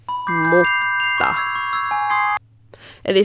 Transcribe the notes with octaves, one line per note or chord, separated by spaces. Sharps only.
B5
D6 G6 C7
G6
C7 F7
G6
C7 F7
C#6
E6 G#6
C#6
E6 G#6
G#5
C6 D#6 G#6 C7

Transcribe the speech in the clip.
mutta Eli